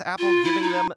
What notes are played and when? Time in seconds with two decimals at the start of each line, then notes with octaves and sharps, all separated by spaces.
0.18 F4
0.44 E4
0.62 D#4